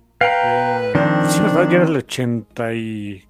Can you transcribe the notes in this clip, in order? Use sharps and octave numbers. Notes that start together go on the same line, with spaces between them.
B4 F5 G5 A#5
D#3 F3 C4 D4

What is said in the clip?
Eh, pues sí, ¿verdad? Ya era el 80 y...